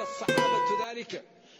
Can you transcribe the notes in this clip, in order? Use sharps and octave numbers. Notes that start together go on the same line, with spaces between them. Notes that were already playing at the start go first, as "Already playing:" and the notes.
Already playing: C#5
C5
B4